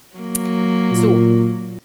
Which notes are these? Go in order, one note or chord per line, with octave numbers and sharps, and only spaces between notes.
F#3 A#3
A#2